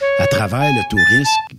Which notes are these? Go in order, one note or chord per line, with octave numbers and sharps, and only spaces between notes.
C#5
G#5
A6
A5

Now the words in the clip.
à travers le tourisme,